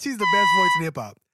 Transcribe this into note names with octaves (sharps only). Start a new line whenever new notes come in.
B5